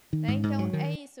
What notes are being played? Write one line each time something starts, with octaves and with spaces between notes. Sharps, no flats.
D#3
G#2
G#2
F#3
D#3